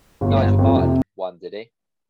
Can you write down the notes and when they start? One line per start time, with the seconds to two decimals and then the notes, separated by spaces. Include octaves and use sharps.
0.21 G1
0.40 G1
0.59 F2
0.76 C3